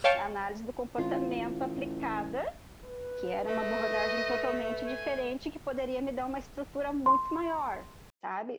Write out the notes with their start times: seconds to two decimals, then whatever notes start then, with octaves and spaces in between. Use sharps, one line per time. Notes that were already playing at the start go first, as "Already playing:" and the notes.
0.04 C#5 F5 G5 A5 C#6
0.98 A1 F4
2.83 B4
3.47 A3 D#5
4.87 G#5
7.06 C6